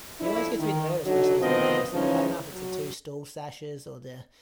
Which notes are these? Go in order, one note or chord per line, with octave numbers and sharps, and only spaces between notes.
F2 D4 E4
D#3
D3 F#3 D#4
D2 D#3 F3 B3 C4 D#5
C#3 E3 F3 G#3 C#4 D#4
F#3